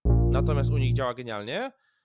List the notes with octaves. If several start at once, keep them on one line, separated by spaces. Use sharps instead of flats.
A#1 A#2